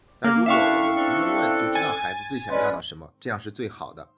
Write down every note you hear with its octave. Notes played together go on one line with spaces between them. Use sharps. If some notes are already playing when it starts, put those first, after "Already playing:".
A#3 D6
D3 C#4 D4 E4 E5 F5 G5 C#6
C4 D4 A4
G#5 A6
G#3 C#4 B4 D5 D#5 C6